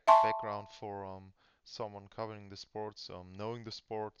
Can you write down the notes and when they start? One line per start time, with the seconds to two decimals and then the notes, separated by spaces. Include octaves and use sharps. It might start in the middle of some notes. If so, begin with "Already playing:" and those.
0.08 E5 G#5 A5 C6 C#6